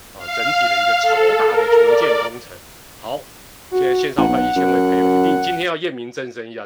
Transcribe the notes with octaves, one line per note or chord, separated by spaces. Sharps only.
F5
A4
A#4
D5
F#4
A1 F#5
B1
F#2